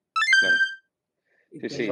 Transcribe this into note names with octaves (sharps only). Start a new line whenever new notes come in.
E6
A6
C7
G6